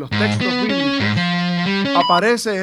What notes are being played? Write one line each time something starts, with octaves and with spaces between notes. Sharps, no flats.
G#2
B3
C#4
G#2
F3
G3
C#4
B5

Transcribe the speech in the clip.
los textos bíblicos, aparece